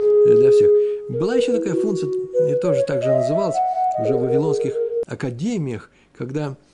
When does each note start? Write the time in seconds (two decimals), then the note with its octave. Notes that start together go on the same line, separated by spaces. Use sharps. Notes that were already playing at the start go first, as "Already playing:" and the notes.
Already playing: G#4
1.13 A#4
1.33 B4
1.53 E4
1.65 E4
1.73 F#4
2.34 B4
2.64 C#5
2.79 C#5
3.02 D#5
3.14 E5
3.33 E5
3.54 F#5
3.73 F#5
3.93 D#5
4.05 G#4
4.13 A#4
4.29 A#4
4.43 G#4
4.58 A#4
4.74 A#4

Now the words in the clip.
Э, для всех. Была еще такая функция, и тоже так же называлась, уже в вавилонских академиях, когда